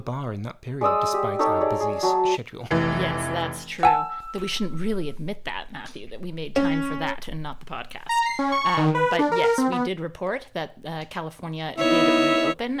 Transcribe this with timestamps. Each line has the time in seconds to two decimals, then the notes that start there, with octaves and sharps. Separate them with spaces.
0.81 G#3 D5 D#6 E6
1.14 G4
1.39 D#4 G4 A4 C#5
1.60 G#4 D5 A#5
1.80 G#4
2.03 F#3 A5
2.71 F1 E3
3.83 F#5 G#5 A5 E6
6.56 C#4
8.09 A#5
8.26 C7
8.39 C#4
8.52 C#6
8.77 D#3
8.95 B4
9.19 D4
9.32 A#4
9.44 A#4
9.58 C4
9.72 B3
11.78 B3 D#4 E4 C#5 E5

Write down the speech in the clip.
bar in that period despite our busy schedule. Yes, that's true. Though we shouldn't really admit that, Matthew, that we made time for that and not the podcast. Um, but yes, we did report that uh, California did reopen